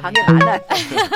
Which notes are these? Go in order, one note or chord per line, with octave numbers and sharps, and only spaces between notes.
A#5
E3
C#5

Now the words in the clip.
방에 많아요.